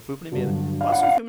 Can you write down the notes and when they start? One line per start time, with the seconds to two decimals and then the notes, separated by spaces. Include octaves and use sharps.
0.32 G2 D3 F#3
0.81 F5
0.92 F#5
1.03 F5